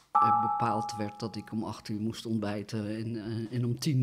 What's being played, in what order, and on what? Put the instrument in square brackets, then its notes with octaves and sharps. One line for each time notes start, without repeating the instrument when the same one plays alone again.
[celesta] G#5 A5 D6 E6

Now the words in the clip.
er bepaald werd dat ik om acht uur moest ontbijten en, eh, en om tien